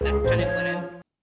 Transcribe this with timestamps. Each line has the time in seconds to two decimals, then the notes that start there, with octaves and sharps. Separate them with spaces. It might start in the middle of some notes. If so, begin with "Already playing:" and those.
0.01 C#2 G#4
0.24 A1 C5
0.39 F3 C#5